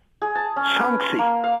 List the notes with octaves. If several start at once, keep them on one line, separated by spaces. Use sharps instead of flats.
G#4
A5
C#4
B4
C6
A#3
F5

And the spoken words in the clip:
sanksie,